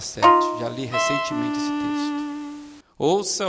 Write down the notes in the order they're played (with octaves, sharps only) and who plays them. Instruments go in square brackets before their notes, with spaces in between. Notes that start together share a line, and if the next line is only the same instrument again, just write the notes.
[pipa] D#4 F4
[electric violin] E5 C6
D4